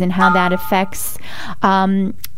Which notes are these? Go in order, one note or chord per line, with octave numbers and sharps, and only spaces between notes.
A5 D#6 F6